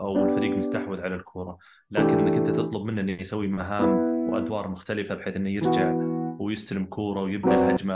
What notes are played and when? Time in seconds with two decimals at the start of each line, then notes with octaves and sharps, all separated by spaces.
0.14 B3 D4 G4 D5
1.97 E3 A3 D4 G4
3.79 B3 E4 B4
5.61 E3 B3 F#4
7.43 F#3 C4 F#4 B4 D5